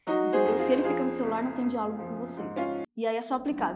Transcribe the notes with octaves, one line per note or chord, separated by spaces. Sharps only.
F#3 D#4 F#4
G#4 C5
F2
F4 G#4
F3 F4 G#4
C#2
F#2
F3
G#2
C#4 F4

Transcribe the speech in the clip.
Entendeu? Se ele fica no celular, não tem diálogo com você. E aí é só aplicar.